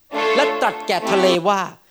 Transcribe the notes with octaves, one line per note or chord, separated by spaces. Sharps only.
A3 D4 F4 A4 C#5
A3 C4 E4 G4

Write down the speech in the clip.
และตรัสแก่ทะเลว่า